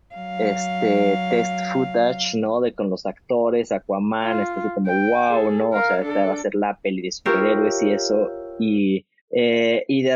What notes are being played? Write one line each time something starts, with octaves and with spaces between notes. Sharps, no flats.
F#3 F5
F4
G5
G#4 A4
A#4 F5
D4 A4
E4 F4 G4 A#4 C5 C#5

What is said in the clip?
este test footage no de con los actores Aquaman está así como wow no o sea esta va a ser la peli de superhéroes y eso y eh, y de